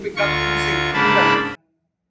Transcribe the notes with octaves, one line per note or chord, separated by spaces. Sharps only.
D2 F4 C#6
G#2 C#3 A#3 D4 A5 B5